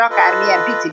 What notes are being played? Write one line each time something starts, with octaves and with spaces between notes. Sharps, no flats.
F4 A4 B4 D#5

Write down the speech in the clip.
akár milyen pici